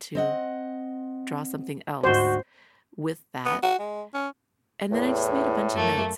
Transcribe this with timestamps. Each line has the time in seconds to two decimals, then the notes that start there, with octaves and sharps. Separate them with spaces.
0.15 C4 D#5 F#5
2.04 D2 G#2 F#4 C5
3.45 B3
3.63 F#4
3.79 G#3
4.14 C#4
4.92 E2 A2
5.72 F#2 A3 A#3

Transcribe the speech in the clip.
to draw something else with that. And then I just made a bunch of notes.